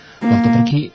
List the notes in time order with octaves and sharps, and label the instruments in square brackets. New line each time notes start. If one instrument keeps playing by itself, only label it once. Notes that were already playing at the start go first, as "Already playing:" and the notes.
[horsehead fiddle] A#3